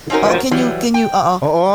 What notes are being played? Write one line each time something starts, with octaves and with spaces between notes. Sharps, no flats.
C4 C#4 D#4 F#4 A#4
E3 F#3 G3
G5